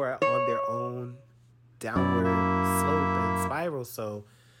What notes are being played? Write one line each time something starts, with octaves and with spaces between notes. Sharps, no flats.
C#5
F#2 E4 D5
A#3 E4 E5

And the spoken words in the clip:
are on their own downward slope and spiral. So